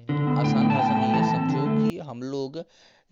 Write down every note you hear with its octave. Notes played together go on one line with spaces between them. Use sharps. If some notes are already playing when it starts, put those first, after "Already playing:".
D3
B3
A2 G5
B3 G5
A5
A2 G5
G5
A3
G5
E3 A5
C4
D3
A3